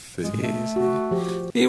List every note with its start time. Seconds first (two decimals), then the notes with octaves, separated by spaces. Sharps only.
0.23 G#3
0.43 A3
0.76 F#4
1.11 F3 G4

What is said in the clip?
Sí. Sí, sí. Sí,